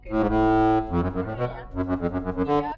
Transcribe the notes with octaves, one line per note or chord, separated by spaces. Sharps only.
A2
G#2
A2
F2
F#2
F#2
A2
B2
F#2
F#2
F2
F#2
F#2
F#2
D3